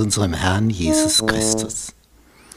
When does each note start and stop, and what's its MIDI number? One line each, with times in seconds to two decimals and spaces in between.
0.86 1.07 63
1.19 1.68 45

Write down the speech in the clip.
unserem Herrn Jesus Christus.